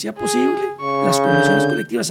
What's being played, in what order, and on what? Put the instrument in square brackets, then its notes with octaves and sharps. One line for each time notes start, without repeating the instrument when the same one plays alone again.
[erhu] G#4
[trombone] C#3 [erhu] C#6
[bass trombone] D3 [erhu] G6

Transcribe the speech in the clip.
sea posible las convenciones colectivas